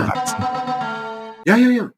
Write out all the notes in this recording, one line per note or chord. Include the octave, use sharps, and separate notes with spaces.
B3
A3
B3
B3
B3
A3